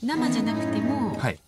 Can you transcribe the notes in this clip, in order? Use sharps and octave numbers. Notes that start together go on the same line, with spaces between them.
D#3 E3 B3 C#4 D#4
F#2 A2 A3 C#4 D#4 E4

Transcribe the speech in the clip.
生じゃなくてもはい。